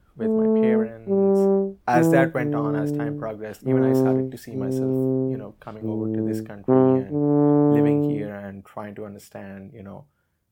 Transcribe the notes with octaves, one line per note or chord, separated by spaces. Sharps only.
A3
G3
E3
D3
C3
C3
A2
C3
D3